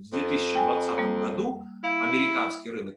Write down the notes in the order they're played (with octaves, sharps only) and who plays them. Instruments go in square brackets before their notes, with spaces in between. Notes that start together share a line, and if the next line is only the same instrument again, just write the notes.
[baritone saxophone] F2
[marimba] G5 G#5
G3 A#3
[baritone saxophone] E4 [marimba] F5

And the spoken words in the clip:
2020 году американский рынок